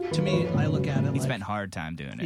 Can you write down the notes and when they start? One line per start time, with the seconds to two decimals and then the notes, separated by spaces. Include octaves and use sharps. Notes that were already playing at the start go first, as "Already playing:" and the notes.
Already playing: F4
0.11 D#3 B4
0.26 C#5
0.33 F2 B4
0.54 C#3
0.74 F#2
0.96 C#3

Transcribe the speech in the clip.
To me, I look at it He like. spent hard time doing it.